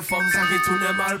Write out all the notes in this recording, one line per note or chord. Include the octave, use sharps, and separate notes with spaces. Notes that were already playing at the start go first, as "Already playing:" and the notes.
C#7
G6
A6
D#6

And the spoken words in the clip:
femmes ça qui tourne mal